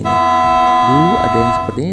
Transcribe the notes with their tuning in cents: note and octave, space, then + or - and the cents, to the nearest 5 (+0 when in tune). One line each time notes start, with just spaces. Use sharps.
B3 -5 E4 +45 E5 +0